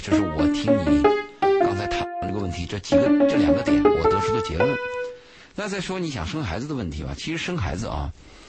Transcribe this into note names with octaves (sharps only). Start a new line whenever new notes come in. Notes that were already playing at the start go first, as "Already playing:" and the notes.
D#4
D4
C#4
D4
G#4
G4
F4
C#4
D4
C#4
D4
C#4
D4
G#4
A4
B4